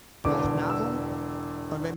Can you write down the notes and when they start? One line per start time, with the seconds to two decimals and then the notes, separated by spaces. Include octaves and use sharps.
0.25 E1 E2 D3 D6
0.70 E6